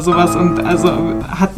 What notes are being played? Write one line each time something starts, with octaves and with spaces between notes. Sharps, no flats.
A2 E3 D#6
A2 E3